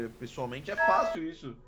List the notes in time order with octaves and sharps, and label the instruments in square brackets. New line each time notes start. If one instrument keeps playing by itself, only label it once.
[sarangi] E5 [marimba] A5 A#5 G#6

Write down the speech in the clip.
pessoalmente, é fácil isso.